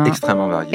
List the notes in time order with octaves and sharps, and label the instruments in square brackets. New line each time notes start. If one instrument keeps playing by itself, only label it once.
[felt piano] D4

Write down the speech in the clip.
hein. Extrêmement variés.